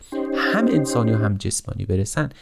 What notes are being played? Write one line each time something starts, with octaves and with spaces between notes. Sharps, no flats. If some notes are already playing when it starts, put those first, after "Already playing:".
C#4 D#4 G4 C5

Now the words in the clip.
هم انسانی و هم جسمانی برسن.